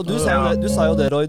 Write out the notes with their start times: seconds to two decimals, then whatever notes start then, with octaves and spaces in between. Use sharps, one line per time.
0.21 D#2 C#3 G#3 C5
0.70 D#2 C#3 G#3 C#5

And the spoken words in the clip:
Og du, sa, jo det, du sa jo det, Roy.